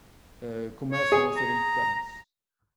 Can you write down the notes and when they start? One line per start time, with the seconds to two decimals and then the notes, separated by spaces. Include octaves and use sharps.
0.92 C#5
1.12 G#4
1.37 A#5